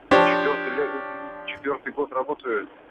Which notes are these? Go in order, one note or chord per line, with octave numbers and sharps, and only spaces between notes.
F3 D4 G4 C5 C#5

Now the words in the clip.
Четвертый, четвертый год работаю,